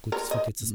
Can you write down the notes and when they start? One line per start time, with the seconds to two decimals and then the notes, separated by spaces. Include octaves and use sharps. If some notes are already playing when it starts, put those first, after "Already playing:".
0.12 A#4
0.31 D#5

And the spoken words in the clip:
Gut, es wird jetzt das mhm.